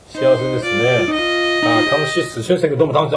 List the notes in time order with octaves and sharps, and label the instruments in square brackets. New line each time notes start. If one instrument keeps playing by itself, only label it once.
[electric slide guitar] D#4 [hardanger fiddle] C5
[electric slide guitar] D#4
[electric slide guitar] F4 [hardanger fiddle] D5
[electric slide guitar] G4
F4
D#4
[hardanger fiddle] D#5
[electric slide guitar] F4
D#4
F4
G4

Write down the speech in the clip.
幸せですね。あ楽しいっす。俊介君どうも楽しい。